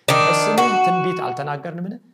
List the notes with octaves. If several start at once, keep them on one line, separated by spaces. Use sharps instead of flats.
D#3 D4
F#4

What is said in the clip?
በስምህ ትንቢት አልተናገርንምን?